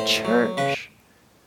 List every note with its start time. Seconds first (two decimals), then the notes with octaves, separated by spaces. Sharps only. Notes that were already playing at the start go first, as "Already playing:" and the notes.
Already playing: A2 C5
0.25 F#3
0.57 C#3 B4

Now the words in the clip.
church.